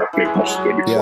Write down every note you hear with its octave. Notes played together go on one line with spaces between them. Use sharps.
E3
G#3
F#3
G#3
F#3